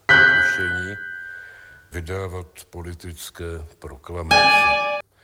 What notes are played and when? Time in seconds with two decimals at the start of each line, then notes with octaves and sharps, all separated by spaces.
0.09 F#6 G6 B6
4.31 D5 G#5